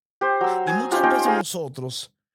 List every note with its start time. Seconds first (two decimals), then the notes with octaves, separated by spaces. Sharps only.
0.21 G4 C5
0.41 F#3 E6
0.67 G#5 D#6
0.91 C#4 F4 G4 C5
1.03 C#4 D#4 C5 G5
1.25 C#4 D#4 F4 G#4